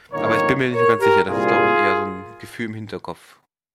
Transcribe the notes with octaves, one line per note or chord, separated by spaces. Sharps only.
G1 F2 D#3 A#3 A#4 C#5
A#4 C#5
G4 A#4
C2 A#2 G3 A#3 F4 G#4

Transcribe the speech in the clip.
Aber ich bin mir nicht ganz sicher. Das ist, glaube ich, eher so ein Gefühl im Hinterkopf.